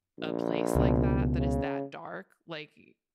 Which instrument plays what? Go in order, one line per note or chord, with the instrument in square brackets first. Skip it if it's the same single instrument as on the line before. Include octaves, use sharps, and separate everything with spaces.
[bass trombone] A#1
[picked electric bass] C#2 B2
[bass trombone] C#3